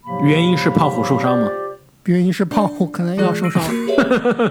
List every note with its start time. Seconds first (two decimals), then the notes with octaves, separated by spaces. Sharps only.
0.05 G#2 C3 F3 F#3 A#3 B5
1.22 F4 G4 C5 D5
2.51 D4 D5
3.17 E3 G#3 F4 G#4 D5 F#6
3.44 E6 A#6 C7 D7 D#7 F#7
3.67 A#3 F#4 A#4 C#7
3.87 G4 G#4 B4 C#5 E5